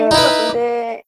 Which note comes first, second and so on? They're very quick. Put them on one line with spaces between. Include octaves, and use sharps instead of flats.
D#4 E4 B4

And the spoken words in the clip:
es importante